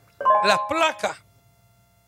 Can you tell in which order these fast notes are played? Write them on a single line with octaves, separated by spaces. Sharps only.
C#5 C6 D#5 G#5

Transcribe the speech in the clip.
Las placas.